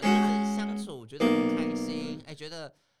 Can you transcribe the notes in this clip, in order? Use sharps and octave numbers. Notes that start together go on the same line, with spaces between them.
G#3 C#4 F#4
B1 A#3